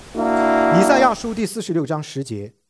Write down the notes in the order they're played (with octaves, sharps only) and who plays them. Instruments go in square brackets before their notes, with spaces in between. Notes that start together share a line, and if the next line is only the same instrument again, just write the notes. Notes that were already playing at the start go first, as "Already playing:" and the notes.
[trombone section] A#3 D4 E4 F#4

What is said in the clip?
以赛亚书第四十六章十节。